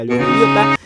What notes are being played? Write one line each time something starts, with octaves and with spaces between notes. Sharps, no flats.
B2
C#3 D#4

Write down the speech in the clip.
el ojo idiota,